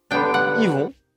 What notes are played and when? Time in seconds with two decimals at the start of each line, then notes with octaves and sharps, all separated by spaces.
0.11 D3 G3 B3 D4 G5
0.34 F#5